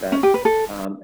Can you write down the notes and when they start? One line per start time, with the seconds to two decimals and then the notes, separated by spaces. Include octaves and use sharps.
0.12 C#4
0.23 G4
0.34 B4
0.45 A4